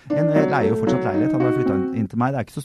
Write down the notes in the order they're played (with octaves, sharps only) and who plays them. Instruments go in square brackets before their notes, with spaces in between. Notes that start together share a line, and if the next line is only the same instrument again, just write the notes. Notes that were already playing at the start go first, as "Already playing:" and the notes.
[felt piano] D4
F#3
A3
F#3
D#4
F#4
C4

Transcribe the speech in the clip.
Jeg leier jo fortsatt leilighet, han har flytta inn til meg, det er ikke så